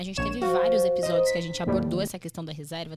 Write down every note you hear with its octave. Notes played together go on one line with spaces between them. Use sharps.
A#1 C#5 E7
F3 F#4
D#4 C5 D#5
B6
D#2 A2 G3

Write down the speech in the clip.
A gente teve vários episódios que a gente abordou essa questão da reserva.